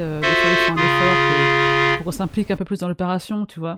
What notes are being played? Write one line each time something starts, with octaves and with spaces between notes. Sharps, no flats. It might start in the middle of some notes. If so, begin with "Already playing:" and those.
F4 F#4 A4 C5 E5
C#3 F4 G#4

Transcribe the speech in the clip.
euh, des fois, ils font un effort que pour qu'on s'implique un peu plus dans l'opération, tu vois.